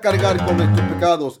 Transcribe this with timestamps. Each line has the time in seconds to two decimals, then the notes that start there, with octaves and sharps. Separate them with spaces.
0.11 G#2
0.19 A#2
0.28 F#2
0.38 F2
0.48 F#2
0.58 G#2
0.77 F#2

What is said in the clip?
cargar con nuestros pecados